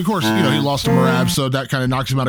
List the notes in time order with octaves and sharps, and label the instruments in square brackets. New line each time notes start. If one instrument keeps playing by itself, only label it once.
[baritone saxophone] A2
[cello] F3 [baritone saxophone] A#3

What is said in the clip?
Of course, you know he lost to Merab, so that kind of knocks him out